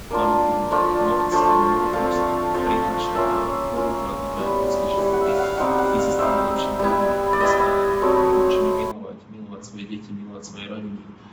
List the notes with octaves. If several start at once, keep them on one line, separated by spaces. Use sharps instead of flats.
A#3 D4 F4
F3 A3 D4 F4
F3 A3 D4 F4
F3 A3 C4 F5
F3 A3 C4
A#3 C#4 F4 E5
A#3 C#4 F4
G3 B3 E4
G3 B3 E4
F#5
E5
F5
F5 F#5
G3 C4 D#4 F#5
F#5
F5
G3 C4 D#4 E5
G3 B3 E4
D5
G3 B3 E4 D#5
F#3 A3 C4